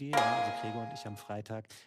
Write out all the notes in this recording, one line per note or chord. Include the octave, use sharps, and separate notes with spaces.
A#3 G#4